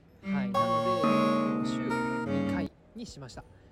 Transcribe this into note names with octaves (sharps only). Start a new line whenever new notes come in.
G3
A#2 C#5 G5 C#6
D3 G#3 A#3 D#4 D#6
C3
A#4
G2 C#3 C#4